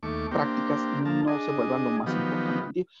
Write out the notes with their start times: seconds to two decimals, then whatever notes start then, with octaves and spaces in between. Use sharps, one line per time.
0.03 D#2 A3 C#6 D6
0.31 A#3 C4 D4 G4
1.05 F3 A#3 A5
1.27 D4 G#4 D#5
2.06 D#3 F3 F#3 B3 G4